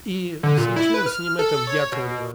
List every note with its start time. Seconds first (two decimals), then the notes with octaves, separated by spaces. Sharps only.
0.43 D3
0.58 A#2
0.76 E4
0.94 B4
1.06 F6
1.39 A4
1.52 A4
1.67 C#5
1.92 B2